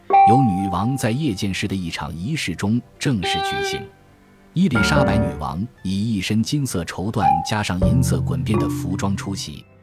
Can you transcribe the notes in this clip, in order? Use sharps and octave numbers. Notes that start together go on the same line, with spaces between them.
G4 G5
G4
D2 F#3 F6 C#7
C#2 F#2 C3 G3 D5
G5 G#5
E2 C3 F3
D4 F4